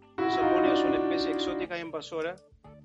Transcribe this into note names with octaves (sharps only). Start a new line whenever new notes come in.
E4 F#4
E4
D#4 F4
D4
D4